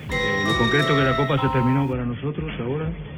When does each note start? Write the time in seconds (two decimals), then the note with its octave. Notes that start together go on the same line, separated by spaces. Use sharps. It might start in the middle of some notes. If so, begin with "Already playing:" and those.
0.12 C4 B4 A#6 C7
0.45 E4 F#4 D6
0.79 C5 C#5 E5
1.38 C4 A#5 E6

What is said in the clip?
Eh, lo concreto que la Copa se terminó para nosotros ahora,